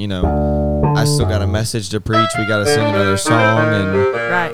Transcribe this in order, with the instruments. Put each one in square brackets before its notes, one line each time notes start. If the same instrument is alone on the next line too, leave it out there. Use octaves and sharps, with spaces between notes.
[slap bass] D2
D3
F#2
[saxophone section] E5
F5
D3
D4
G3
D#3
C4
D#3
C3
A#2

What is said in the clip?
you know, I still got a message to preach. We got to sing another song and, right.